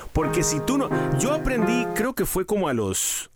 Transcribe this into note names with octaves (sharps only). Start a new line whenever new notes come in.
D#3 G#3 D#4
C3 D#3 C4 F4
F3 G#3 F4